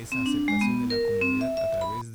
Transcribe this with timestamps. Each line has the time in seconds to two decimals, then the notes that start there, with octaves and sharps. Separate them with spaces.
0.12 C4
0.26 D4
0.48 G#3
0.61 B3
0.90 A#4
1.22 C4
1.41 E5
1.57 E5
1.81 B5